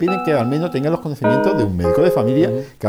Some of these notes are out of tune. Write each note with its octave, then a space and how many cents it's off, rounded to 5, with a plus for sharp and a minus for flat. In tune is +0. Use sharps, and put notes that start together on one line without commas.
B3 +0 G#5 -35 E6 +0
G#3 +0 D#4 +0 B4 -40
G#4 +0 C5 +0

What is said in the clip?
piden es que al menos tenga los conocimientos de un médico de familia que